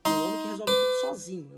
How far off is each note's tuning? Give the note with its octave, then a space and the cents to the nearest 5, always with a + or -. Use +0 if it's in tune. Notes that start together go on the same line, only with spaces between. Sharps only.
D#4 +20 C6 +0
B4 +40 D6 +5